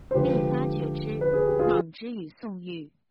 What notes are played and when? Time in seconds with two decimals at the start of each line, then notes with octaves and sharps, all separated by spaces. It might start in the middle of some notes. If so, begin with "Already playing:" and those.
0.11 C5
0.14 D3 F3 G#3 G4 B4
1.21 B4
1.34 G#4
1.47 G4
1.59 F4 G#4